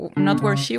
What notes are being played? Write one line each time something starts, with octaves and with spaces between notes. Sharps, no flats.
D3
B2
C#3